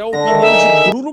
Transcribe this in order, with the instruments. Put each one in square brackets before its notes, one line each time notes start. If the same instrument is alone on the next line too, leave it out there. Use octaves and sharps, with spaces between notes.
[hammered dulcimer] D3 [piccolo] A#6
[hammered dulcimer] D#3 E5
[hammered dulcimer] D#4 G#4 D#5 [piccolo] E5